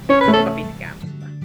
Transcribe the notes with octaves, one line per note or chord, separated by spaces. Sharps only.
C#4 C#5
B4
A3
A4